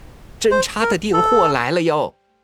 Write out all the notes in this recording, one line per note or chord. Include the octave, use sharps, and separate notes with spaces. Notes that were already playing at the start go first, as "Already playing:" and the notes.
C5
A#4
A4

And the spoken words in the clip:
针插的订货来了哟，